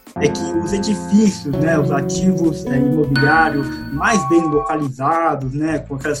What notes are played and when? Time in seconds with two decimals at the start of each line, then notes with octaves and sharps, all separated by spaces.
0.16 F2 G#3
1.53 C#3 E3 F#3
2.67 B3
3.16 A#2 D#4 F#6
3.98 E5 G5 C#6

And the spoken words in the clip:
é que os edifícios, né, os ativos é, imobiliários mais bem localizados, né, com aquelas